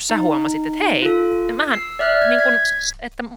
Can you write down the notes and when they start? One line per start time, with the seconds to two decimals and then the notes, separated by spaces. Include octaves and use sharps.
0.10 D#4
1.02 F4 A4
1.71 E6 C7
1.99 D5 E5 F6 F#6
2.21 G#6
2.39 G#6 B6